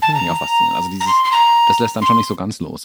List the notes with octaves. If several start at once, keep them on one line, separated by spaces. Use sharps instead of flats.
A5
A#5
A#5
C6
C6
A#5
C6